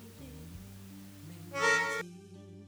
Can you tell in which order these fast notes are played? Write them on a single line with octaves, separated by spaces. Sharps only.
C#4 A4 A#4